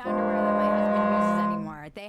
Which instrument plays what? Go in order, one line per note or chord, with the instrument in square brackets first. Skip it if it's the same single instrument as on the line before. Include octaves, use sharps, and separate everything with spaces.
[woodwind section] G2 F3 G#3